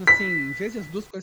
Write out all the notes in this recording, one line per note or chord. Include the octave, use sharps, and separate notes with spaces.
B6